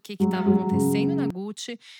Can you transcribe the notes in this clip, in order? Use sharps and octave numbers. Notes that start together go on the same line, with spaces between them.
F#3
F#3
C#3